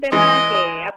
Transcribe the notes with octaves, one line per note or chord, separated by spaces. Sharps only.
E3 G#3 D#5